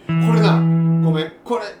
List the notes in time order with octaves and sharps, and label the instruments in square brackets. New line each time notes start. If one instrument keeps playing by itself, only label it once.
[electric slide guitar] E3